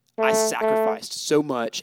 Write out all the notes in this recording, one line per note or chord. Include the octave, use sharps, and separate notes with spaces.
A3
A3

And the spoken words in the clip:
I sacrificed so much.